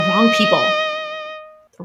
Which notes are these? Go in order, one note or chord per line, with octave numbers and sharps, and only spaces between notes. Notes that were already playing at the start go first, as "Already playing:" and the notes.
Already playing: D#5